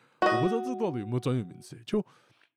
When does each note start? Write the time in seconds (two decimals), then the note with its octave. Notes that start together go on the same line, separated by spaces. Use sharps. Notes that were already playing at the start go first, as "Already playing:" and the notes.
0.22 F#4 D#5